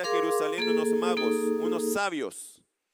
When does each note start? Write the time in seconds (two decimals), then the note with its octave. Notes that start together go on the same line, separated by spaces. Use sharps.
0.04 G#4 A#4 F5 C6 D6
0.58 A#3 G#4 A4
1.17 A#3 D#4 G#4 A4